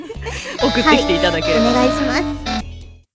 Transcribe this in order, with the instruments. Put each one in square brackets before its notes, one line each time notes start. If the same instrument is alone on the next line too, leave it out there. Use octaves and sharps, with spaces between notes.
[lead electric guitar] E5 G#5
[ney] D4
[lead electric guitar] D4 E5 [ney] D#5
[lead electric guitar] A3 C4 [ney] F#5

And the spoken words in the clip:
送ってきていただけれおば願いします